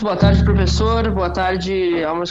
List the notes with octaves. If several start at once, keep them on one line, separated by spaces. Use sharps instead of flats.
D2 A#2 F3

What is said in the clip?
boa tarde, professor, boa tarde aos meus